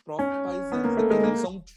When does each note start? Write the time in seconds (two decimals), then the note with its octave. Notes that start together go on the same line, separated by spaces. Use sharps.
0.19 C#4
0.72 B3
0.84 A#3
0.97 A3
1.10 G#3
1.23 A#3